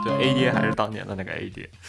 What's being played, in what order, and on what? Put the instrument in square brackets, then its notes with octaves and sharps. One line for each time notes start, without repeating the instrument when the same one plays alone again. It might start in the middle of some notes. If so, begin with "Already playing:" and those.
Already playing: [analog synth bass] G#3 [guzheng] F4
[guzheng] C#3
C#3
F3
[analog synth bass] A3 [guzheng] F4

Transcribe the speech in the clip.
就 AD 还是当年的那个 AD，